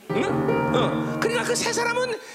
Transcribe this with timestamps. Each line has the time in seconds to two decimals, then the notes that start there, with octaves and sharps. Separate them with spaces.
0.09 F1 G4
0.29 D#2 C#3
0.48 F1 A#4
0.67 D#2 C#3
0.87 D#2
1.07 D#3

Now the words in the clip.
응? 어. 그러니까 그새 사람은